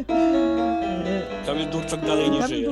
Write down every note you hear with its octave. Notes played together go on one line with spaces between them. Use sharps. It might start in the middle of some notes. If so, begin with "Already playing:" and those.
A#3 E4
C#4
A#3
G3
B3
G2
D#3
D#3
G#3 D#4
C#4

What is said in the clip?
e, Kamil Durczok dalej nie Kamil żyje.